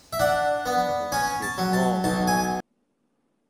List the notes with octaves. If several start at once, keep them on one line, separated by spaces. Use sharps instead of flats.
E5
D4 F#5
B3
C#4 G#5
A5
F#3
A5
B1 A5
G#5